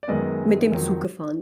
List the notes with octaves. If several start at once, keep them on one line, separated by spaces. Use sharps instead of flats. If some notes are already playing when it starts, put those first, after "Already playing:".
D5
F#2 D#3 G#3 B3 D#5
F2 D#3 F#3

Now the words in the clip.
mit dem Zug gefahren.